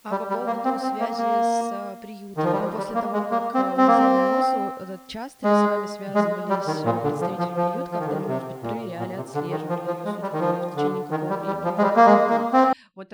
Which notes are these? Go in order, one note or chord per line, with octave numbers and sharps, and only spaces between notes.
G3
G3
A#3
C4
C4
A#3
A#3
D#3
F3
G3
G#3
G3
A#3
G#3
A#3
C4
C4
A#3
C4
G#3
G#3
G3
D#3
A#2
D3
F3
F3
F3
F3
D#3
D3
D#3
C3
A#2
A#2
C3
D3
D#3
F3
F3
G#3
G3
D#3
F3
D3
D#3
G3
G3
F3
G#3
G3
A#3
G#3
A#3
C4